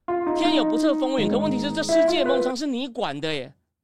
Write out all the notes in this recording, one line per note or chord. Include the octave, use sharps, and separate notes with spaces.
F4
D#4
D#4
G#2 D#3 G#3
E4
F4
B4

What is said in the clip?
天有不测风云，可问题是这世界梦仓是你管的耶。